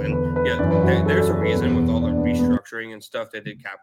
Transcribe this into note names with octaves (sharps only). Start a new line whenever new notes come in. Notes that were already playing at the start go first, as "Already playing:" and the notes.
Already playing: E2 D3 B4 D5
B4
B4
F#2 E3 D5
B4
F#4
F#4
A4
D5
A4
B4
E2 B2
D4
D4
B3
B3